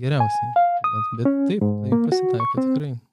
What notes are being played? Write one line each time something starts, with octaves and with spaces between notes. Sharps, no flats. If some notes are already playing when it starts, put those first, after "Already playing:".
G#5
F5
D#6
C#4
G#2
A#3
F#4
C#6
C4